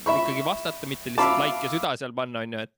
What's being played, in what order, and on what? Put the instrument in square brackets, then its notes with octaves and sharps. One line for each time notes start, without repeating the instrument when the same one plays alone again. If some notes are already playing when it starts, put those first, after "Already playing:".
[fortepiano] E5 B5 C#6
[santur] E5 F5 D6 [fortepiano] A5 B5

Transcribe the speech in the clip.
ikkagi vastata, mitte lihtsalt like ja süda seal panna, on ju, et.